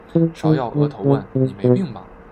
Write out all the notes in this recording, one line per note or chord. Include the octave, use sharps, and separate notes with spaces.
E3
D#3
D3
C#3
C3
B2